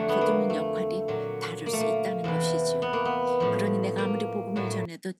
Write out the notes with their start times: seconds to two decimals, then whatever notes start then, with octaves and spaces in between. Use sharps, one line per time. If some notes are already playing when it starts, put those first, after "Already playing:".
Already playing: F2 D3 F#3 A3
0.09 B3
0.21 A#3
0.50 A3
1.08 A#2 F#3
1.66 A#3
1.73 A3
1.80 A#3
2.24 E2 C3 E3
2.82 B3
2.93 A#3
3.05 B3
3.40 A2 F3
3.98 A#3
4.56 A2 F#3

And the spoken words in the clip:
거두는 역할이 다를 수 있다는 것이지요. 그러니 내가 아무리 복음을 전해도